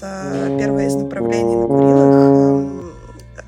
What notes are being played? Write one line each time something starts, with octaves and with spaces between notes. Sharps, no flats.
C#3
A#2
C#3